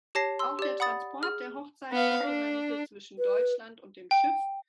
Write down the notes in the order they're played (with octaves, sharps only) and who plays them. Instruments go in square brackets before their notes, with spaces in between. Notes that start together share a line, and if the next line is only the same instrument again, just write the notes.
[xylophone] G4 C#5 A5 A#6 C7
C6 E6
G4 D5
F#5 B5 D#6 A6
G#4 F6
[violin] B3 F5
D4
[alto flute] B4
[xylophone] G5